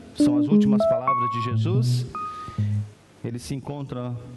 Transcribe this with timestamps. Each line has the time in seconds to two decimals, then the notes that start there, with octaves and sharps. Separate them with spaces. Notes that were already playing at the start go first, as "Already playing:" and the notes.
0.20 D4
0.51 G#3
0.80 E5
1.08 C#6
1.51 A2
1.75 B2
2.15 D#6
2.58 G#2